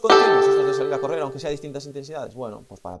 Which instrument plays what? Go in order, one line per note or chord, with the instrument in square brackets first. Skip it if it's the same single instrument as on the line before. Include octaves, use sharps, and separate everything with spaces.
[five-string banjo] G4 A4